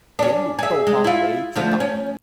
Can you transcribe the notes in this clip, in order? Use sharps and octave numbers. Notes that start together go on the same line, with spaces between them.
C#4 D4
G#4 E5
G#3
E4 F4
D2 F3 A3
C#4